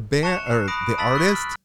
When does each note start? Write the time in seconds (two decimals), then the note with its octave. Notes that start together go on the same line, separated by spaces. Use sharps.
0.23 A5 C#6 F#6 C#7 E7 F7
0.47 F#6 C7
0.68 B5 D#6 F#6 A#6 D7
0.98 A5 B5 E6 A6 B6 F#7
1.15 C#6 F#6
1.35 F6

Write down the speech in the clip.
band or the artist